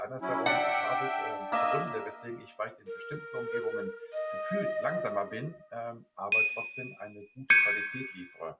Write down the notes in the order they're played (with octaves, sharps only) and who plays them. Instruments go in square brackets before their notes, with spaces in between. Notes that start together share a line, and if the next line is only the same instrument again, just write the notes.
[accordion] F#3 C#4 E4
[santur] D4 [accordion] E5 G5 [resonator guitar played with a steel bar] F#5
[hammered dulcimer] A#3 E5 [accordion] D#5 E6
[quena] A#4
D#5
[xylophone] D#7
G6 G#6 C#7 D#7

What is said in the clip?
andersherum, ich habe äh, Gründe, weswegen ich vielleicht in bestimmten Umgebungen gefühlt langsamer bin, äh, aber trotzdem eine gute Qualität liefere.